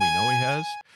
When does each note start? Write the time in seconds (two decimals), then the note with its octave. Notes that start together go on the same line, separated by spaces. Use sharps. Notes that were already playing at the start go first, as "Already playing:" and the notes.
Already playing: G#5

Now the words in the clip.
We know he has.